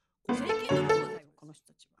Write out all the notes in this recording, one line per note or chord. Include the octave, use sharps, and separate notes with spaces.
G#1 B3
A4
F#2 D3 F#3 C#5
A4